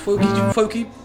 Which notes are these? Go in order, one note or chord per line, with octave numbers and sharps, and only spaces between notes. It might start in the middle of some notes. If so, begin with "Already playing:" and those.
A2 G3